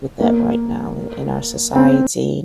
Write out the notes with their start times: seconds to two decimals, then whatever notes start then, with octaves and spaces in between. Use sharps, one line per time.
0.21 A#3
1.76 C4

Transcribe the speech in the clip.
with that right now in, in, our society,